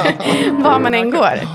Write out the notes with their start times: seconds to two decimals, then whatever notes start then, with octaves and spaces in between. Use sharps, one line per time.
0.25 F#2 C#3 G#3 D4
0.64 A1 G#2 F#3 A3 E4